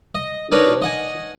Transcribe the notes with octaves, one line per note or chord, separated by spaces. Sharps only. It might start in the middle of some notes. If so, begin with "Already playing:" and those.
D#5
D4 D#4 A#4 B4 C#5
D#5 F#5 G#5